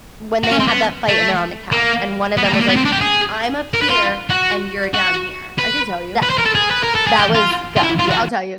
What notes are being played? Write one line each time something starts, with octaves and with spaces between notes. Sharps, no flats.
F#4
C#4
C4
B3
A3
A#3
B3
A#3
A3
A#3
B3
C4
D4
G4
G#4
A#4
B4
F4
F#4
F#4
B4
B4
C5
A#4
A4
G#4
B4
A#4
A4
G#4
G4
F4
F4
E4
F4
F#4